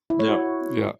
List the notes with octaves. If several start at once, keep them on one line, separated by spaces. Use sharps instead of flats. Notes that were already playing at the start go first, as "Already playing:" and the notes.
E4
C#5
F#4